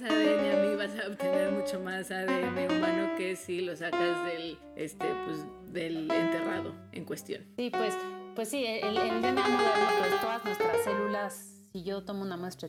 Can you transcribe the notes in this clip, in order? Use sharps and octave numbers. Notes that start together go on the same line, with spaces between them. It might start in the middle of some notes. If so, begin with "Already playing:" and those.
D#4
D4
C#4
D4
C#4
D4
C#4
C4
B3
C#4
D#4
E4
F4
F#4
E4
F#4
G4
F#4
F4
F#4
G4
G#4
G4
G#4
G4
G#4
G4
G#4
G4
G#4
G4
G#4
A4
A#4
C5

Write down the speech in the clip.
ADN a mí vas a obtener mucho más ADN humano que si lo sacas del, este, pues, del enterrado en cuestión? Sí, pues, pues sí, el, el DNA moderno, pues todas nuestras células si yo tomo una muestra